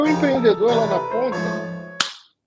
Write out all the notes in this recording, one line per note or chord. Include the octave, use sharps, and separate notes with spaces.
C#3 F3 A#3 D#4 G4 A#4
A4
C3 E3 A3 D4 A#4
B4
C5
G#2 F3 A3 C#5